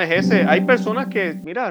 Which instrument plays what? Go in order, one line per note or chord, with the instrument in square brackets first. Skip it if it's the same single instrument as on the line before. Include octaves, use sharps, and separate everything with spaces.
[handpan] F#3 G3 B3 C4 D4